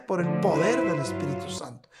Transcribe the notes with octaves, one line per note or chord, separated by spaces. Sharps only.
A2 D3 F3
E4 B4 C5 E5
G2 F#3 F4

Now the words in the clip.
Por el poder del Espíritu Santo.